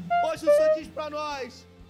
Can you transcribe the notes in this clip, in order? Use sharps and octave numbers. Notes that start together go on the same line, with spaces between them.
F5
D5
D#5